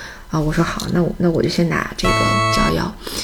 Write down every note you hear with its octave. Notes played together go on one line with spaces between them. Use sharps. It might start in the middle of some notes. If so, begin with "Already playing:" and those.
A2 E5 C#6 C#7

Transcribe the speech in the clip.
啊，我说好，那我那我就先打这个九幺幺，